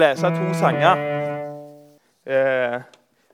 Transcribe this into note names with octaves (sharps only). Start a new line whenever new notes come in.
E3
D3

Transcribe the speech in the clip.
lese to sanger. Eh,